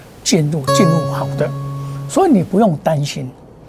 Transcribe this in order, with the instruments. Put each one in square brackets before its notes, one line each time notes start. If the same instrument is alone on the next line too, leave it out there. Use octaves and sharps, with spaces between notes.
[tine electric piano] C#3 [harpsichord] C#5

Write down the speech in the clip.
进入进入好的，所以你不用担心，